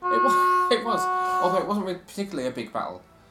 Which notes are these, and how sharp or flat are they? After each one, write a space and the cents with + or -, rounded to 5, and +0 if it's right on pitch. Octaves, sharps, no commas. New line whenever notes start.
F#4 -35
F#4 -10